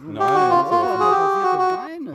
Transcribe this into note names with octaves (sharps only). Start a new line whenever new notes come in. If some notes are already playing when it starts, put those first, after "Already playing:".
G4
F#4
F4
F4
F#4
G#4
G4
F#4
F#4